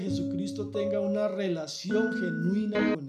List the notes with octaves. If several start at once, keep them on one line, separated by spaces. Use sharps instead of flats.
G#2 C#4
C#5
A3 B3 F#6
G#3 B3 D#4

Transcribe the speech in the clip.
Jesucristo tenga una relación genuina con